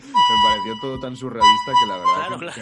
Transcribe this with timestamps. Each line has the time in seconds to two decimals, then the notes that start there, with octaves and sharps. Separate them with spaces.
0.15 B5
1.41 B5
1.74 B5
2.05 C6